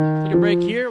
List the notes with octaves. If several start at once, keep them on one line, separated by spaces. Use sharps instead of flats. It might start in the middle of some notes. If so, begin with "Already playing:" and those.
Already playing: D#3
F3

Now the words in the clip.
Take a break here.